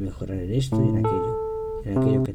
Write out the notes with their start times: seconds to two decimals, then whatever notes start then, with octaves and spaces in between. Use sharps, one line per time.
0.72 A2
1.04 A4
1.96 C3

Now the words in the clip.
mejorar en esto y en aquello, en aquello que